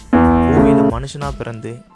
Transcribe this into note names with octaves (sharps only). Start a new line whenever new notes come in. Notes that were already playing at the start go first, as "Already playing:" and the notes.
E2
C#3 A3